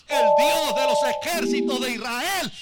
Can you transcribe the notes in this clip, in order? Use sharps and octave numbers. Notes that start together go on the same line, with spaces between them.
C5 D5 D#5 G#5 A5
G#3 A#3 B3 E4 G4